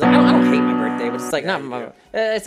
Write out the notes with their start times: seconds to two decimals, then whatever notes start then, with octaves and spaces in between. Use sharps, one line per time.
0.02 B2 F#3 B3 D4